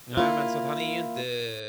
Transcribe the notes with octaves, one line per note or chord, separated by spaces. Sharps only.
A#3 E4 F4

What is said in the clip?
Nej, men så att han är ju inte,